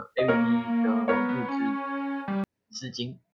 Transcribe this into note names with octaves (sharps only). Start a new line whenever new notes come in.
D#5
A#3 A#4 C#5
B3 A#4 C#5
B3
C#4
G3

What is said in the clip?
APP 的 募资资金。